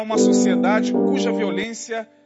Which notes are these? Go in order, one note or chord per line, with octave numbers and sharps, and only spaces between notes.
G3 B3 E4 A4
G3 A#3 D4 G4